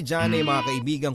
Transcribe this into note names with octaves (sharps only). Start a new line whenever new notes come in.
A2
D#4
B4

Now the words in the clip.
dyan ay mga kaibigan